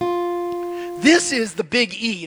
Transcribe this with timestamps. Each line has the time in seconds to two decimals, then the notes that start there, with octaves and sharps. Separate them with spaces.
0.01 F4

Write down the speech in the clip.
This is the big E.